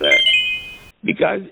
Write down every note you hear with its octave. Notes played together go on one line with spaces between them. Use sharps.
G7
C7
G7
F#7
D#7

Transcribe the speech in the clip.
earth because